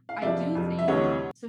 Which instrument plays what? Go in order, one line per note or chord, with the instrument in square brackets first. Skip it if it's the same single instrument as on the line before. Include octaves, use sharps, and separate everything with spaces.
[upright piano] F5
F2 C3 F3 D5 E5
F2 C3 F3
E5
D2 C3 E3 G3 C#5 D#5